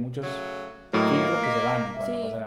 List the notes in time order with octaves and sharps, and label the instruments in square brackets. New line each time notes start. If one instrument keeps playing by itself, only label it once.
[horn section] C#3 F#3 A3
[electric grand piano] A2 F#3 [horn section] A#3 [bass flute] D#5
[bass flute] D#5 [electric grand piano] B6
[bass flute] E5